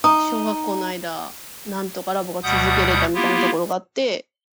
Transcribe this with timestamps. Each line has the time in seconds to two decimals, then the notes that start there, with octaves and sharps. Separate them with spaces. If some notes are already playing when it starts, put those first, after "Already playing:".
0.04 D#4 A#5 D#6
2.43 D2 B2 G3 F#5 D#6 G6
3.14 A#3 B3 E4 F4 G4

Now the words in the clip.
小学校の間、なんとかラボが続けれたみたいなところがあって、